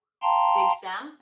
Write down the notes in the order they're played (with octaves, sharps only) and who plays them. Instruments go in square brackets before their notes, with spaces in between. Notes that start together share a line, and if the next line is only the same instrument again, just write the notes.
[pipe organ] F5 G5 A5 A#5 C6